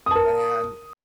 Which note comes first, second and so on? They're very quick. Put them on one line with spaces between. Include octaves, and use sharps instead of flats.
D#6 A5 A#4